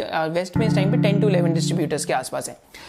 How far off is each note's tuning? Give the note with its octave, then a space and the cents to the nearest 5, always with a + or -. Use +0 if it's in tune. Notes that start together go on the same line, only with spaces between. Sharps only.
D3 -30 F3 -10 D4 -5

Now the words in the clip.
वेस्ट में इस टाइम पे टेन टू इलेवन डिस्ट्रीब्यूटर्स के आसपास है।